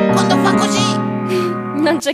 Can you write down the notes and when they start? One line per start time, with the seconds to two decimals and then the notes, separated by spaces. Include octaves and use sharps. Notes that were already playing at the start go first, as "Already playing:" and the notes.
Already playing: G3 A#3 D#5
0.09 B2
0.31 C#4
0.53 G#3
0.76 B2